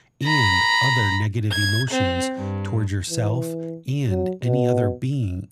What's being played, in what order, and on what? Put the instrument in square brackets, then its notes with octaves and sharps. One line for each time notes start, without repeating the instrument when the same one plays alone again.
[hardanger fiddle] A#5 B5
[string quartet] G#6
C4
G2
[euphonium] E3
F#3
B2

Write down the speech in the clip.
and other negative emotions towards yourself and any other being,